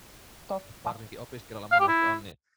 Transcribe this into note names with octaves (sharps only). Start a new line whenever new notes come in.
F5
G4
E4